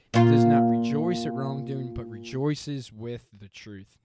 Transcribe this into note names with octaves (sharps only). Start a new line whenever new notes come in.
A#2 F4